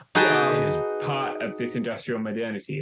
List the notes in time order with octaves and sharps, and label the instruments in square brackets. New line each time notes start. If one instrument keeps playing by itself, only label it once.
[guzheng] D#4 F#4 G#4 B4 G5 A5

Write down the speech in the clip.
Yeah, um, they're just part of this industrial modernity.